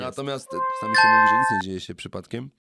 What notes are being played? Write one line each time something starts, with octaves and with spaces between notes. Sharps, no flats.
C5
A5 G6 A6